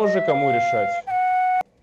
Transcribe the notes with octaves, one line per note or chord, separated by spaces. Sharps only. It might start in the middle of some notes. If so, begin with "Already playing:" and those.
D#5
E5
F5
G5
F#5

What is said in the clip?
уже кому решать?